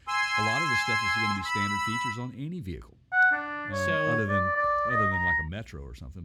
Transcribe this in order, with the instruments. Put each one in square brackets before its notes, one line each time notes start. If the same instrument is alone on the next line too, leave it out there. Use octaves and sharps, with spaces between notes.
[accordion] G#5 C6 E6
B5 E6
[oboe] F#5
D4
C#5
D5
D5
D#5
A#5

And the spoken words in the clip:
a lot of this stuff is going to be standard features on any vehicle, um, So- other than other than like a Metro or something.